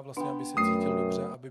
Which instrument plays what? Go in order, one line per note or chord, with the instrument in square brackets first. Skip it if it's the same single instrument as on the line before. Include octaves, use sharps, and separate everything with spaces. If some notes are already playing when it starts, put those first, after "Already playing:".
[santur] B3 G5 [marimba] D4
[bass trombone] F#2 [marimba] A3 [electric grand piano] D#6 C7